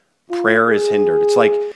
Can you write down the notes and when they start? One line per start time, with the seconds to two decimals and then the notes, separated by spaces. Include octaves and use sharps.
0.30 F4
0.68 G#4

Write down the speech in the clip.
Prayer is hindered. It's like